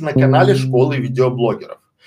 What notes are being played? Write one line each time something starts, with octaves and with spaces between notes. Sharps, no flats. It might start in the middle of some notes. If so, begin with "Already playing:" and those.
C3